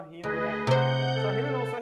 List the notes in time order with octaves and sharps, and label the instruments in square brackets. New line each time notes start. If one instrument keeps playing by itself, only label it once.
[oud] D2 [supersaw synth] G#4 B4 D#5
[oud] C3 C5 [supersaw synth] F#5 G6
[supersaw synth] A4